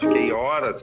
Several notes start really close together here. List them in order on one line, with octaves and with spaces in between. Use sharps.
D#4 G#4 G4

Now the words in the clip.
fiquei horas